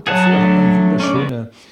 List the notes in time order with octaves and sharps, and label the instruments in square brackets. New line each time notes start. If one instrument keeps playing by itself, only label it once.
[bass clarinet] F#3 [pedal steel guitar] G#4 F#5 A5
[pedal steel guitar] A3 D4 A4
C#4 D5
C#3 F3 B3